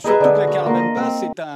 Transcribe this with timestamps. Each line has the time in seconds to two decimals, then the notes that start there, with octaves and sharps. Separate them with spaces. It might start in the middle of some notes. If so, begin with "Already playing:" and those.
0.04 D#4 G#4 B4 E5
0.20 D3 B3 D4
0.47 F#4
0.64 A#3 F4
0.77 D#5
0.97 C4